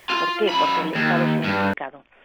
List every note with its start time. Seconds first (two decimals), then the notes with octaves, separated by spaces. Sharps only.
0.10 F4
0.49 F#2 B5
0.95 D#2
1.43 G2